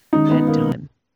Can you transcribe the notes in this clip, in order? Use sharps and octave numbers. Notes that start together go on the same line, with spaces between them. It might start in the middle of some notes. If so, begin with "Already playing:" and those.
D#3 G#3 C#4 D#4
B3
A#3